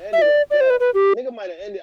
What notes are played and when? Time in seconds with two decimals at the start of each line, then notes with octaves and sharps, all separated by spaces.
0.13 E5
0.22 D5
0.51 D5
0.61 C5
0.70 B4
0.80 B4
0.94 G4